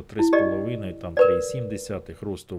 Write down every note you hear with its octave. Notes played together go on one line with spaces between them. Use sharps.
E4
G4 D5 D#5
A#4 B4 D5